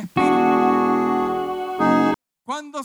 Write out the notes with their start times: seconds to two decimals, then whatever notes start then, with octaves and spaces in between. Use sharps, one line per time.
0.17 E1 D4 F#4 G#4
1.79 F#1 D#4 G#4